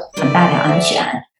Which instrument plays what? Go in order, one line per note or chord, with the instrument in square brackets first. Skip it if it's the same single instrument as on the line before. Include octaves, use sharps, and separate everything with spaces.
[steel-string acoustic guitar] C3 D#3 B4 [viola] D5 [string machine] E5
[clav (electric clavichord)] D2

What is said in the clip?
很大的安全。